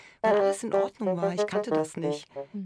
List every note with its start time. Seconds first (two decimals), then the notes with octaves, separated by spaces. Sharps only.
0.24 A3
0.32 G#3
0.40 G3
0.73 G3
1.06 F#3
1.22 G3
1.38 G#3
1.55 G#3
1.71 D#3
2.03 D3
2.36 C#3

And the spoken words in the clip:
weil alles in Ordnung war. Ich kannte das nicht. Hm.